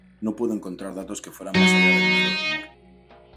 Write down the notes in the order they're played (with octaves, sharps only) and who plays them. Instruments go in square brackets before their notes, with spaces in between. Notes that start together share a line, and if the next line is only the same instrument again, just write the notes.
[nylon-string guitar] F#3 [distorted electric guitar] D#4